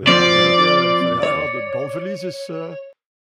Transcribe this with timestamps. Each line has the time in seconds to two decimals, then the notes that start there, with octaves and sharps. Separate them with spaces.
0.07 F3 C4 D5
1.23 C#5